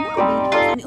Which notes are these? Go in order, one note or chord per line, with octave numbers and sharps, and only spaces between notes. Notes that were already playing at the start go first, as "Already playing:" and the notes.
Already playing: D#4
G3 C4 G4 D5
D#4 F4 A4 D5 F5